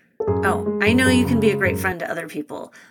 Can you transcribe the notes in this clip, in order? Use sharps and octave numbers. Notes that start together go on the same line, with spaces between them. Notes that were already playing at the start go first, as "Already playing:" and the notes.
A4
F#2 G#4
G#3
G#3
F#2
F#2 G#4
C#3
G#3
F#2